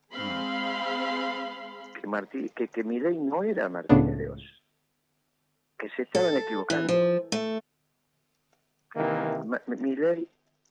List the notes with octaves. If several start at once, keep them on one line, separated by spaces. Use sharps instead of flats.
G#3 C4 G#4 F5 B5 C6
C#2 A2 C#3 B3 D4
A4
E3
F3
A3
C3 D#3 E3 A#3